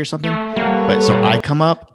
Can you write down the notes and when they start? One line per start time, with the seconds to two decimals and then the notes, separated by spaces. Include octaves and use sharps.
0.24 A3
0.56 G3 A#3 A4 B4 C#5 F#5
1.08 A#2